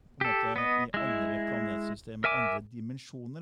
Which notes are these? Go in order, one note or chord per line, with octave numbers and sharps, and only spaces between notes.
G4 A4
B3 D#5
G#3 E4
A#4 E5 G#5 D6